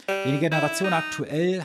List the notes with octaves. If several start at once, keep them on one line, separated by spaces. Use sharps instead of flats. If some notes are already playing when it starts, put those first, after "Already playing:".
G3
E4
D#4